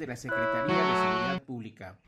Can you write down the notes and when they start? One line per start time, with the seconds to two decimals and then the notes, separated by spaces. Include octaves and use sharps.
0.29 E4 C#5 F#6
0.69 F#3 A3 F#4